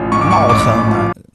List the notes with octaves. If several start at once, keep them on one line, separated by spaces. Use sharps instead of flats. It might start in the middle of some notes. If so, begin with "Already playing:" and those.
Already playing: A1 F3
G#2 C#6
D6
A1 C#6
A1 D6
A1
F3